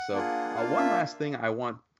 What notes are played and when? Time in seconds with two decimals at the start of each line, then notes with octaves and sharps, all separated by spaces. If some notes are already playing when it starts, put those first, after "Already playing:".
Already playing: F#5
0.13 A#3 D4 F4 G#4
0.56 A#3 D4 F4 F5
0.77 E5